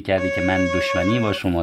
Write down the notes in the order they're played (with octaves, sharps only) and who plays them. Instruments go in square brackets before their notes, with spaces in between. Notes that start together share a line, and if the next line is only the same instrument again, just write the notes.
[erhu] C#5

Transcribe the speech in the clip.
کردی که من دشمنی با شما